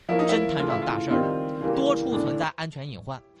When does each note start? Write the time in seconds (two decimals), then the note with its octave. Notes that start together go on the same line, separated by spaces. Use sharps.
0.09 F3 A#3 C#4 E4
0.19 D#4
0.29 E4
0.59 C#3 E3 A3 F4
0.70 E4
0.82 F4
1.10 D#3 G3 C4 D#4 F4
1.61 C#3 E3 G3 A#3
2.12 A2 E3 A3 D4